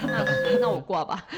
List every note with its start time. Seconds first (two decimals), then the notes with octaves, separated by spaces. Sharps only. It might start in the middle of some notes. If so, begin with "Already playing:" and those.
Already playing: D#3 G#3 B3 D4
0.08 C5
0.27 C5
0.45 B4
0.63 E3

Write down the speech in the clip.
那是，那我挂吧。